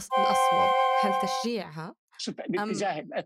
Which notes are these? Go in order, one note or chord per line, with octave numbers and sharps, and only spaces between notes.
C5 F#5 G5 C6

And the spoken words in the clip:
الأصوب؟ هل تشجيعها شوف الاتجاه